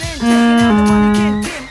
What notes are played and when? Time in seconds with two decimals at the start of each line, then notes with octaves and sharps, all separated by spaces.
0.22 A#3
0.70 G#3